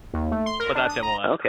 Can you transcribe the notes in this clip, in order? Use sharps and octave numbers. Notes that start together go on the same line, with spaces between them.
D#2
A3
C6
A#4
D4
D#6
A#5